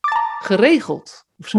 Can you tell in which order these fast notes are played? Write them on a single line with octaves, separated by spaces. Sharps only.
D6 A6 A5 A#5